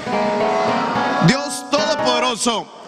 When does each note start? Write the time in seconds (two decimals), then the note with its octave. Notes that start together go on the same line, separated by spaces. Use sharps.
0.06 B3
0.12 G#3 A#3
0.40 A3 B3
0.68 A#3 C4
0.95 B3 C#4
1.78 C4 D4
1.99 C#4 D#4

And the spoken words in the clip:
Dios Todopoderoso.